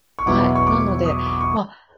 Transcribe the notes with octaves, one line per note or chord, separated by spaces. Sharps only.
C#6
E2 B2 F#3 B3 E4 D6
C#6
D6
D#6
D6
C#6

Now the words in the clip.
はい。なので、まあ、